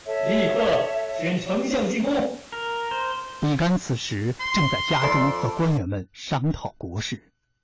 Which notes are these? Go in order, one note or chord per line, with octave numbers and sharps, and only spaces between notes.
A4 C#5 E5
A#4
C5
C6
F2 A4 D5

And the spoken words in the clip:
立刻选丞相进宫。比干此时正在家中和官员们商讨国事，